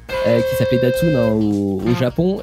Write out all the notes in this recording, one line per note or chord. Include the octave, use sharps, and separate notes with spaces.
C5 B5
F3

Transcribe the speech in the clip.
euh, qui s'appelait Datsun hein, au, au Japon.